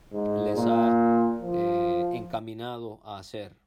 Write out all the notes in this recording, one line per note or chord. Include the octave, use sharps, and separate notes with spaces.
G#2
A#2
F3